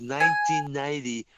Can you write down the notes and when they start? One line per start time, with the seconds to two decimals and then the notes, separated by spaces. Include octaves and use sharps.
0.20 G#5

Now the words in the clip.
1990